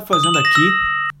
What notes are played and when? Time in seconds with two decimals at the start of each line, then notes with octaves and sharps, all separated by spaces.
0.13 D#6
0.24 F#7
0.34 E7
0.45 A#6
0.55 E6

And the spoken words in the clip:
fazendo aqui?